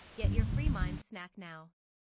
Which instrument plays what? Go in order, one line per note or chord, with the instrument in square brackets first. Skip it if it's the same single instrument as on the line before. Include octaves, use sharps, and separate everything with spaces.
[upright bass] G2
A2
B2
E3
D3